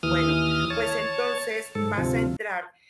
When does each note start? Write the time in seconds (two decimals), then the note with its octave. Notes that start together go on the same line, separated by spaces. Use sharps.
0.03 D#2 E3 D#6 F6
0.70 C#5 A5
1.75 G#2 A4
1.98 D2 C3 F3